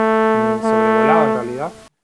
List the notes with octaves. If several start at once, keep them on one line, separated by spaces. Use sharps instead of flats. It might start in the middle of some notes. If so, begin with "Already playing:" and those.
Already playing: A3
A3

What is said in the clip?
ni sobrevolado en realidad.